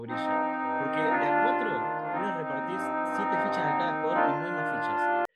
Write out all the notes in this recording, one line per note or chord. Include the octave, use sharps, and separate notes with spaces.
F3 C4 D#4
G2
F3
G2
D#3
G2
D#2 D4 F4
D#2
D#2
D2
D#3
D2
D4
F3 C4 D#4
D#2
D#2
G2
F3
G2
F3
G2
D3
D#2
D#3
D#2
D#3 D4 F4
D#3
D#3
D#2
D#2
D#2